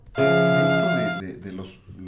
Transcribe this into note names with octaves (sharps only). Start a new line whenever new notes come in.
C#3 F3 E5 F5